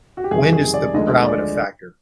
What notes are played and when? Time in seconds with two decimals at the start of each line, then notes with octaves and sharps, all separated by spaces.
0.17 F#4
0.24 G4
0.31 F2 C3 D#3 G3 G#4
0.53 G#4
0.74 D5
0.94 D2 D3 F3 G#3 D#5
1.26 D5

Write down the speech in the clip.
wind is the predominant factor.